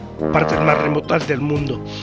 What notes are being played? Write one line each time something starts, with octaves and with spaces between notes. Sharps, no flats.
D#2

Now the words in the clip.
partes más remotas del mundo.